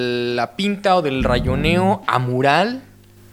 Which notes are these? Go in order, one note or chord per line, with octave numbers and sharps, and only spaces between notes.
F1 D#3
F#1 F#2
A2 G3